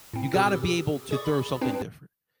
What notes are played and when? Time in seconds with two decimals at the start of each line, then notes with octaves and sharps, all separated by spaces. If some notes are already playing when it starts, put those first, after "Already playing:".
0.13 A2 C4
0.33 B2 G4 G#4 E6 A6
1.11 G#4 D5 C#6
1.24 B5
1.61 C4 D4 B4